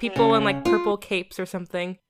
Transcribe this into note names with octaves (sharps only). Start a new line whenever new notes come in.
C#3
F4